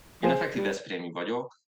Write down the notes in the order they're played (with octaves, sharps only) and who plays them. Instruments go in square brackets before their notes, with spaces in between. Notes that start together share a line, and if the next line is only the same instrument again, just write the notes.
[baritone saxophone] F3 [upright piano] G#4 C5
[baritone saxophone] G3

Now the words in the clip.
én effektív Veszprémi vagyok.